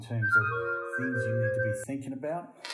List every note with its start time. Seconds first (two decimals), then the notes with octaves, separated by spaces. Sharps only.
0.21 G6
0.31 F6
0.40 D#6
0.50 F4 A#4 C#5 C#6
0.81 D#6
0.91 G6
1.02 G#6
1.12 G4 C5 G6
1.43 G#6
1.58 G6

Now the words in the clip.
terms of things you need to be thinking about.